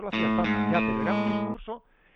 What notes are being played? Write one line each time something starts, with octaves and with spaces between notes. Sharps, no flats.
A2 A3
G#2
A3
A2
G#3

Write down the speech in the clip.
lo hacía el Papa, ya, pero era un discurso